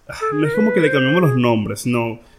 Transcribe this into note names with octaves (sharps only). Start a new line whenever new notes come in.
A4
G#4
A#4
B4
C5
G#4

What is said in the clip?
No es como que le cambiamos los nombres, no.